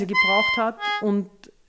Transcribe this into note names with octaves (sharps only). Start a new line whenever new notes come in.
C6
G#4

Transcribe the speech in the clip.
sie gebraucht hat und